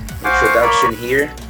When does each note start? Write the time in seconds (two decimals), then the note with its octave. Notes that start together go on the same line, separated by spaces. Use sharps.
0.24 F#4 C5 F5 F#5 G#5 D6
0.62 A#3 C#5 D5 B5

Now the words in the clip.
introduction here.